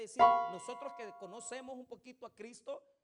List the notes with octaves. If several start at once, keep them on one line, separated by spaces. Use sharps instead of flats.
F5 B5 C#6